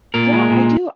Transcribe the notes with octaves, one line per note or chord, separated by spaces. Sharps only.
A#2 A#4
G#3
A#2